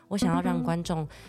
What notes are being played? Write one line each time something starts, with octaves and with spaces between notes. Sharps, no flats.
B3
C4
B3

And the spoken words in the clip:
我想要让观众